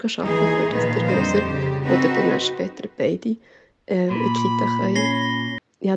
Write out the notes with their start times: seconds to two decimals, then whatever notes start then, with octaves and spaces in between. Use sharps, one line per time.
0.25 D#2 E3 D#4 G#4 C5
0.74 A#2 D#3 F3 B4 F5
1.07 F2 D3 G3 D#4 C5
1.43 C#3 G4
1.85 C4 D#4 F#4 B4
4.11 A#2 B5
4.95 C#4 B5 A#6 C7 G7